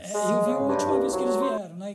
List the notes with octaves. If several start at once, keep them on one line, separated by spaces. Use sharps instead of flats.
G#3
C#3
G2
C2
F#3
C5